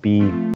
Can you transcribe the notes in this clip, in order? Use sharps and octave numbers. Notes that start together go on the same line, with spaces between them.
F3 A3 C4 F4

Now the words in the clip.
be